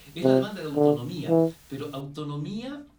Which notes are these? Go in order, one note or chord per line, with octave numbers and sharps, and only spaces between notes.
C3
D3
E3